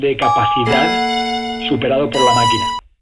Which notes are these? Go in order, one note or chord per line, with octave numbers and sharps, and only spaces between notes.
G#5 D6
A#3 A4 F#5 C7
B5